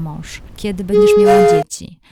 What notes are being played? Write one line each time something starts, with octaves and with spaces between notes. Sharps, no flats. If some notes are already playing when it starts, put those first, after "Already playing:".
G#4
F5